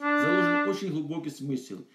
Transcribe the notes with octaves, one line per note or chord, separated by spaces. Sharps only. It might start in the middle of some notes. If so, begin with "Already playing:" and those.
D4